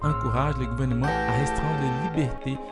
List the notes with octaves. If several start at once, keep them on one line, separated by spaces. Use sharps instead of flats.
A#1 A2 C6 E6 F6
E3 A3 G4 F#5 G6 A#6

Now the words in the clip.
encourage le gouvernement à restreindre les libertés